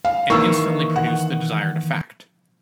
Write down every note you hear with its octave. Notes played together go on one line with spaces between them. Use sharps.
F5
D#3 E3 A#3 C#6 E6
F#5